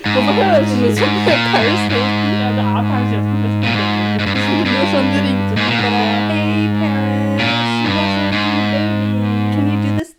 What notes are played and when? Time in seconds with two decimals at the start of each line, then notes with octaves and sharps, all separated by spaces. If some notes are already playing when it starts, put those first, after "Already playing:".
0.06 G#2
0.97 G#2
1.28 A#2
1.60 G#2
1.90 G#2
3.63 A#2
3.74 G#2
4.19 G#2
4.26 G2
4.35 G#2
4.65 G2
5.57 G#2
5.68 A#2
5.79 G#2
7.39 A#2
7.85 G2
8.32 G#2